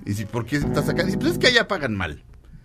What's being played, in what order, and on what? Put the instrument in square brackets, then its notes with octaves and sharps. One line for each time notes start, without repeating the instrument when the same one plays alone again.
[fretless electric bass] G#1 B2